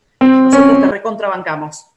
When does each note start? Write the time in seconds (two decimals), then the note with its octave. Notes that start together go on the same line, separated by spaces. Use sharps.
0.21 C4
0.52 C#4